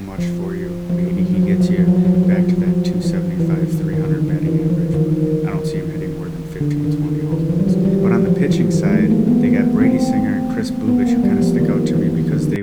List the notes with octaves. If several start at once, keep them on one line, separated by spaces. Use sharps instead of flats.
F3
F3
F#3
F3
F#3
F3
F#3
F3
F#3
F3
F#3
F3
F#3
F3
F#3
F3
F#3
F3
F#3
F3
F#3
F3
E3
E3
D#3
E3
D#3
D#3
D#3
D3
D#3
E3
F3
D#3
D3
D#3
E3
F3
G3
F#3
G3
F#3
F3
E3
D#3
G#3
A3
A#3
B3
B3
C4
B3
A#3
G3
F3
D#3
E3
E3
D#3
D3